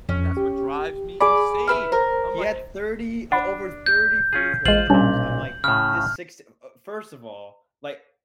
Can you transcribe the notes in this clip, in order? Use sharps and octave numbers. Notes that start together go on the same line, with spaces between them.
F2 C#4
G4
G#4 D5 G#5 B5 D6
E4 B4 F6
A#4 C5
D4 F#5 B5
G6
C#4 F4 G#4
A1 G#3 F4 C5 F#7
B1 A#2 G3 C#4 D4
A2 C#3 F6